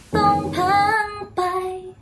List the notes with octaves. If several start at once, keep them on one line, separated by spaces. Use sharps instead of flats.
F#1 E2 D#3 G#3 C#4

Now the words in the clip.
ต้องพังไป